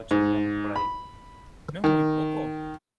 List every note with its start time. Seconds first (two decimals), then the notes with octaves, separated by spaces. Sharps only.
0.11 G#2
0.76 B5
1.84 D#3